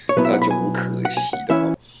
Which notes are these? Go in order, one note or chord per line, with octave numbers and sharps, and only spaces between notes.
C#5
B2 F#3 B3 E4 B4
E5
F#5
B5
G#5
F#5
G#5
F#5
E3 C#4 E4 E5